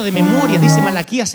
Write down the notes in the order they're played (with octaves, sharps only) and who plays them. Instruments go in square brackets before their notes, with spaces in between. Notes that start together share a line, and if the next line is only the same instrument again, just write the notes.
[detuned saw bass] F3 [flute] D4
[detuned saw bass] E3
[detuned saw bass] D#3 [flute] C#4
[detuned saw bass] G3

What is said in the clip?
de memorias, dice Malaquías